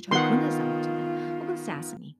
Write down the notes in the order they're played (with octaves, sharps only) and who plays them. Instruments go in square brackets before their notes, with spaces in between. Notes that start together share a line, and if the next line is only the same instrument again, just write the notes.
[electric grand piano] D#3 B3 [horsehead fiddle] F4 [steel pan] F#5 C6